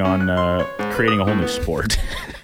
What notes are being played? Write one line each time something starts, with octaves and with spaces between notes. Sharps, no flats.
C#4
F#6
C6
C#5
G#2
B4
D#6
A2
B3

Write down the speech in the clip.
on uh, creating a whole new sport.